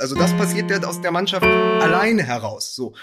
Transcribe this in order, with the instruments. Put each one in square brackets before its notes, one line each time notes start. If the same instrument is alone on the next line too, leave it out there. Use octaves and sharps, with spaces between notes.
[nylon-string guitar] F3 G#3 F4
[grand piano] F#3 D7 [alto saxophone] A3